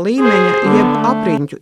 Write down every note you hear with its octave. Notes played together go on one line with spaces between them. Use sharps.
G#4 C5
D3 B3
A3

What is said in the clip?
līmeņa jeb apriņķu